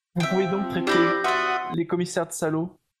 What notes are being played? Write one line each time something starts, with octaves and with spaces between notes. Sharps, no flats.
F3 C4 E5 G5
D4 E4 G4 B5 D6 G6 A#6
F#4 D5 E5 F#5 C6 D#6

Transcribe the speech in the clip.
Vous pouvez donc traiter les commissaires de Salo,